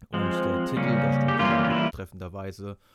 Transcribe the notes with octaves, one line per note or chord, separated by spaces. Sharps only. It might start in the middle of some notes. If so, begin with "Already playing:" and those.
F3 G#3 C4
C#3 G3 A#3 C#4
G4
E3 G3 A#3 C#4 F4
F4
E4